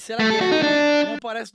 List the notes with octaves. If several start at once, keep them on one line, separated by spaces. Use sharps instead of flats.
A3
A4
F#4
D#4
D4